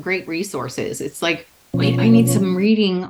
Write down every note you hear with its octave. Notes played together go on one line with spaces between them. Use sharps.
B2 F3 C#4